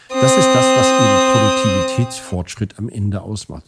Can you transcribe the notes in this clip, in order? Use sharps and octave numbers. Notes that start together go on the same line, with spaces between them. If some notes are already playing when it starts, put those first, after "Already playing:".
C4 D#6